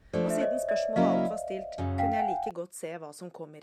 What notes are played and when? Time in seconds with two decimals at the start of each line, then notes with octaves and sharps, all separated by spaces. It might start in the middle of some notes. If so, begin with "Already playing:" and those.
0.13 F3 A3 D4 C5 D5
0.30 E5
0.41 C#5 D#5
0.69 D5 E5
0.96 C#3 F#3 A#3 C#4 E4 D#5 F5
1.78 F#2 C#3 F#3
1.99 F5 G5
2.13 G5
2.19 F#5 G#5